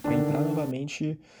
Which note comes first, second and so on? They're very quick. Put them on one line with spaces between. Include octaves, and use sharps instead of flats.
D4 D3 D#3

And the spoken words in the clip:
Para entrar novamente